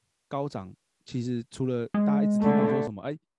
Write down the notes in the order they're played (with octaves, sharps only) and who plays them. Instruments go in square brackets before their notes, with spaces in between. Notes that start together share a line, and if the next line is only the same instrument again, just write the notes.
[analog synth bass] G#3
[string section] D3 A3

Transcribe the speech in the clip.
高涨，其实除了大家一直听到说什么哎